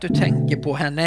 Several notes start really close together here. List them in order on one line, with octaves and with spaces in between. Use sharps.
A3 D3 C4 B2